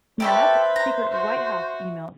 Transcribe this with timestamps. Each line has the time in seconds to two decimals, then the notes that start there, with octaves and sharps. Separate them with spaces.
0.20 G4 A4 B4 C5 E5 B5 C#6
0.76 A#5
1.11 F#4